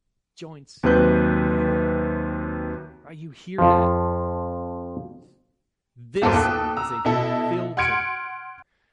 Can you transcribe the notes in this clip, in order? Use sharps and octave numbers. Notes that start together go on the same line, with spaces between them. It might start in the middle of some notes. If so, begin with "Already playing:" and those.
D#2 C3 F#3 B4 F#6 G6
F2 F3
G1 E2 A4 A#4 C5 D6
D#2 A4 D#6 F#6
A#5 E6
B2 E4 A4
F#5 C6 F6 G#6 C#7 D7